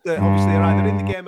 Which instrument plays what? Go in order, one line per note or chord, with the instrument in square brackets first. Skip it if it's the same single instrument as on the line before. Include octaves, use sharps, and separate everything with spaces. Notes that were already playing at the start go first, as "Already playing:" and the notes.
[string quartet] G2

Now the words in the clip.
that obviously are either in the game